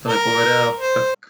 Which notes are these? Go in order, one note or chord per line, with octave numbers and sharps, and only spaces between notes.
A#4
C5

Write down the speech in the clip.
to nepovede a tak